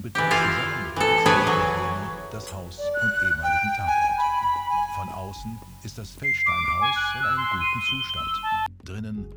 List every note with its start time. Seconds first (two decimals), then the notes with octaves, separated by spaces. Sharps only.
0.15 E3 G4
0.31 E4 F4 F5
0.96 E3 A4
1.26 G#4 B4 C#5 D5 E5
1.47 E3 F#3
2.78 D5
2.94 F#6
3.14 F#6
3.43 G5
3.87 G#5
4.18 B5
4.41 B5
4.70 G#5
6.24 C7
6.46 D6
6.81 G#5
6.96 F#6
7.22 E6
7.37 C6
7.60 D#7
7.86 G7
8.16 E6
8.43 A5